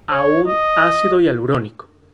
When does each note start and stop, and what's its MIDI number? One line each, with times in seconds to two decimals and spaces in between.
0.11 0.41 73
0.47 1.14 75